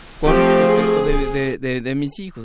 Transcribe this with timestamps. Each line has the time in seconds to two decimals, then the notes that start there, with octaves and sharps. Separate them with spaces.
0.24 F3 A3 C4 G4
0.65 G#4